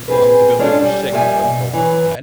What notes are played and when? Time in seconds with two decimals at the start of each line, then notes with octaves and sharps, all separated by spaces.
0.08 C4 G#4 B4
0.59 G#3 C#4 D4 E4 F4 A4
0.82 G3
1.11 F2 A#2 G3 A4 E5 G#5
1.43 B2
1.73 E3 F#3